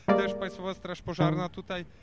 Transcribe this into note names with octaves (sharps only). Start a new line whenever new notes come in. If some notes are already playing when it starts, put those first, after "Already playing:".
G3 G#3 A#3 D5
D#3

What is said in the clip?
Też Państwowa Straż Pożarna tutaj